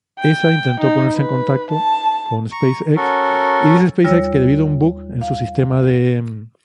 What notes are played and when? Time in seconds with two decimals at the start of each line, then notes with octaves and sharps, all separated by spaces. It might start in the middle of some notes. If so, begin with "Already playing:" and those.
0.19 G5
0.81 D#4
1.14 B4
1.71 A5
2.52 A#5 C#6
2.96 C#4 F#4 A4 A#4
4.04 D#2 G3 F4 C#5 E6 A#6
5.21 F5